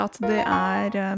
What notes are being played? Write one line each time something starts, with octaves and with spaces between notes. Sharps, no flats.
F4 A#4
F5 A#5
G#5 C#6